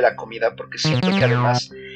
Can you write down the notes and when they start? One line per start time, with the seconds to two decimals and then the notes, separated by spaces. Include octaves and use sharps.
0.85 D#3
0.94 B2
1.03 F#3
1.12 G3
1.20 B2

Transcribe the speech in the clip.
la comida porque siento que además